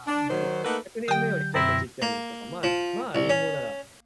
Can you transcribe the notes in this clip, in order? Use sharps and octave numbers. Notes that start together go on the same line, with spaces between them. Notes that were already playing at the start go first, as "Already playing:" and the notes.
D4
D#3 F#3 C5
A3 A#3 D#4 A4 B4 F#5
D3 F#3 G4 G5 D#6 G6
F#2 B2 C4 E4 A#6
A#3
F3
C2
C#4